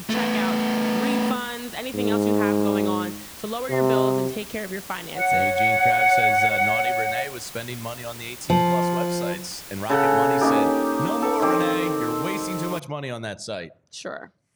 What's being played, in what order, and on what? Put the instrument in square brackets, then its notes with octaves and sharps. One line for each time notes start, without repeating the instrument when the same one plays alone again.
[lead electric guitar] A3 B3
[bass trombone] G#2
C3
[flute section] C#5 F#5
[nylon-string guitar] F3
[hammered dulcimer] C#3 A4 F#5
A#3 C#4 D#4 G4
A4
D#3 C4 D6